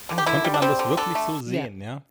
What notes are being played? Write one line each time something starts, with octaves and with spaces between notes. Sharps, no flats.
D3
G4
D3 E4
G3
D4
G3 C4
D3
D3 A4
A3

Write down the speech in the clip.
Also, Konnte man das wirklich so sehen, ja?